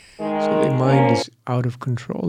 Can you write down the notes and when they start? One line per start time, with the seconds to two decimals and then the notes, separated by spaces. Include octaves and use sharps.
0.20 D#3 G#3
0.85 F3 A#3 C#4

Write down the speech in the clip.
So their mind is out of control.